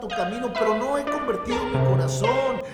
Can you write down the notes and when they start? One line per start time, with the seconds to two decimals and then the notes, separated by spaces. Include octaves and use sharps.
0.10 D#5 F5 G6
0.55 B4 E5 B5
1.07 D4
1.50 G#4 A#4 A5
1.74 C3
2.24 A#4 C5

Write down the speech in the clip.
tu camino, pero no he convertido mi corazón.